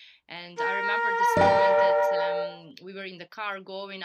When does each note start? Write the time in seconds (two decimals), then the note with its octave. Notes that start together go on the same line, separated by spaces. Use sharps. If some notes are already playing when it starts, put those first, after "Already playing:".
0.57 A#4
1.37 D5 G5